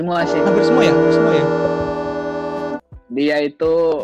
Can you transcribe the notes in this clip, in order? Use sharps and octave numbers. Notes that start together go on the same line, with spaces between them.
E2 E3 D4 A#4